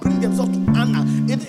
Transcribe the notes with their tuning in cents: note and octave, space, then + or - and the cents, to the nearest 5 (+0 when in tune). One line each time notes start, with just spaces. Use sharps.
F#3 +25 C4 +0
D3 -40 A3 +0